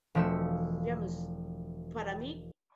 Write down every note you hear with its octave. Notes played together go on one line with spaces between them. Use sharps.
E1 F3 A3 E6 C#7